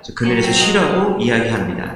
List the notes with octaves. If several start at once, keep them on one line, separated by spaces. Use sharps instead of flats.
F#3 C#4
C4
G#3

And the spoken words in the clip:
그늘에서 쉬라고 이야기합니다.